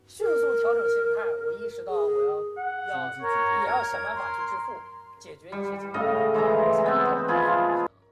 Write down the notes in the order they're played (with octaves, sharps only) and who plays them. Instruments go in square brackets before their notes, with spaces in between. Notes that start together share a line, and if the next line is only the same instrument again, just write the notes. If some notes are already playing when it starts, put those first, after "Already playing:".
[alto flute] A#4
G#4
[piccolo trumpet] F#5
[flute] A#4 [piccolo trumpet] C#5
[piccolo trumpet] A#4 [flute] G#6
[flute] C6
[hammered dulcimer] G3
A2 C#3 D#5 F5
E3 G#3 E5 A#5
B3 C4
F3 F4 G#4 B5